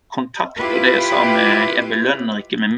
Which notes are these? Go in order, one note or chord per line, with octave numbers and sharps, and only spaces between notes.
E4 F4 G4 B4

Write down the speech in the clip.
kontakt, og det jeg sa med jeg belønner ikke med